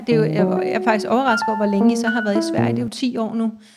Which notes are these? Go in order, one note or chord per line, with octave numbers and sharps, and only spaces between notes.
D#3
F#3
F#4
F6
A5
A#3
F#6
E4
A#2